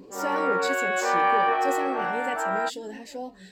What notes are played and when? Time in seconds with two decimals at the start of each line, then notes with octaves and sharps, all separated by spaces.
0.12 G3 C#4 F#4 A#4
0.56 F#4 C#5 F#5
1.01 B3 F#4 A#4 D5 G5
1.45 D4 F#4 A#4 E5 G5
1.91 A#3 D4 A#4 D5 F#5
2.35 E4 A#4 E5 G5